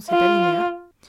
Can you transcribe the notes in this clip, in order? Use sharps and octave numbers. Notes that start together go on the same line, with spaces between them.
F4